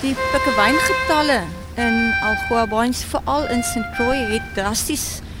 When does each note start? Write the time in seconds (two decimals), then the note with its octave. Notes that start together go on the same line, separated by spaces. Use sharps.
0.17 C5
1.79 G5
3.41 F5
3.95 G5